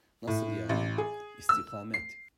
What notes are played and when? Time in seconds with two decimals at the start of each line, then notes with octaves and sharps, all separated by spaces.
0.27 A2
0.69 A1
0.98 G#4
1.49 E6
1.94 C7